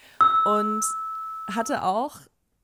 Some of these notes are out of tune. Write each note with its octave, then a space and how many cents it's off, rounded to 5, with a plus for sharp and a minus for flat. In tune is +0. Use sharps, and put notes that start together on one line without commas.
E6 -15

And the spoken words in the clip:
Und hatte auch